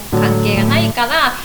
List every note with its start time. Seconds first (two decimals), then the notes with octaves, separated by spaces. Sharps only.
0.12 A2 D3 F#3
0.57 A2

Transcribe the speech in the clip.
関係がないから